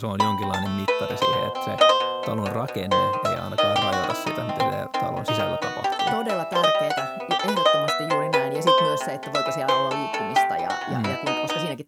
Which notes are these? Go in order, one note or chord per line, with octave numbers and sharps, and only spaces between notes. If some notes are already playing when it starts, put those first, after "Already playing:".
C4 B5
C4
A5
A3
A3 B4
B2
C5
B2
C4
B2 D#5
C5
B2
A3
B2
B2
D#3 C5
D#3
E5
A3
D#3 D#5
G4
C4
F#4
D#3
E4
A3 D#4
C4
C4
C4
D#3 C4
D#3
D#4
D#3
B3 F#4
C3 G4
A4
G4
G3 F#5
E3 E5
G3 C5
D#5
G3
F#5
C3 E5
B3
G4
E3 A4
B4
C5
C3 D#5
B3 E5
C3 C5
C3 B4
A3
C5
A3
C3
A3
E5
E3
E3 C5
A3 A4
C3 A4
C3 G4
E3
F#4
C3
B2 E4
B2 D#4
B2 D#4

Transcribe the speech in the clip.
se on jonkinlainen mittari siihen, että se talon rakenne ei ainakaan rajoita sitä, mitä talon sisällä tapahtuu. Todella tärkeää, ehdottomasti juuri näin. Ja sitten myös se, että voiko siellä olla liikkumista, ja, ja, Mm. mm. ja kuinka, koska siinäkin